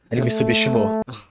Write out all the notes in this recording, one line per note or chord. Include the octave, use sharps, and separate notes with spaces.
A3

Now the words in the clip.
Ele me subestimou.